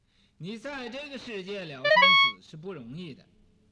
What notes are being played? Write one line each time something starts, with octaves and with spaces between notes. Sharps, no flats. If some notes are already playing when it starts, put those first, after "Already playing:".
D5
D#5
B5
C#6